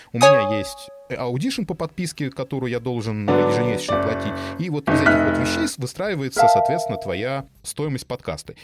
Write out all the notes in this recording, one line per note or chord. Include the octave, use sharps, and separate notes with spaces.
C#5 G#5 D#6
D3 F#3 B3 D4
F#1 D5
F#1 D#4
F1 D#4 E5 F6 F#6 B6
A#4 E5 F5 A5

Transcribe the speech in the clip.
У меня есть есть Audition по подписке, которую я должен ежемесячно платить. И вот из этих вот вещей выстраивается, соответственно, твоя стоимость подкаста.